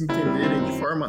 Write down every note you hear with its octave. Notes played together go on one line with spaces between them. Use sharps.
F#1 E4
G3
D#3 C4
F#2